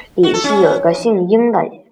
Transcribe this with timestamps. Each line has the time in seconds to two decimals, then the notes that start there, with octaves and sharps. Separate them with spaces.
0.23 F#4
0.34 A4
0.44 C#4